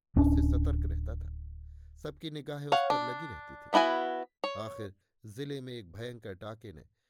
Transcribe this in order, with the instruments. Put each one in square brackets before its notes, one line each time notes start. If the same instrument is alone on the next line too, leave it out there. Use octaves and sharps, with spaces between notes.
[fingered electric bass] D1 C#4 D4
[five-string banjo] C#5 F5 F#5
D4
A3 B3 E4 F#4 G#5
C#5